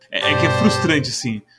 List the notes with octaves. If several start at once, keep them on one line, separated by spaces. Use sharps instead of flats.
G2 B2 G4 C5 D5 A5